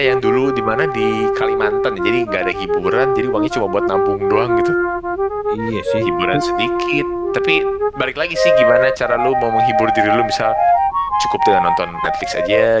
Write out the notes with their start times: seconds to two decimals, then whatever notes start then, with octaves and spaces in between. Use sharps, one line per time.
0.02 G4
0.21 G4
0.39 G4
1.59 G#4
1.69 G4
1.97 F4
2.24 D#4
2.39 F4
2.52 G4
2.66 G#4
2.80 G4
3.35 D#4
3.48 F4
3.63 F4
3.76 F4
3.90 G4
4.18 G4
4.45 F4
5.02 F4
5.15 G4
5.29 G#4
5.42 G#4
5.56 A#4
5.71 C5
5.84 A#4 C#5
5.98 F4
7.23 G4
7.77 G#4
7.91 G#4
8.20 C5
8.33 C5 D#5
9.02 D#5 G5
9.16 F5 G#5
9.30 D#5 G5
10.54 F5 G#5
10.73 G5 A#5
10.91 A#5 C#6
11.10 G#5 C6
11.38 G5 A#5
11.65 G5 A#5
11.79 G#5 C6
11.93 G#5 C6
12.07 D#5 G5
12.21 C#5 F5
12.34 C5 D#5
12.49 C5 D#5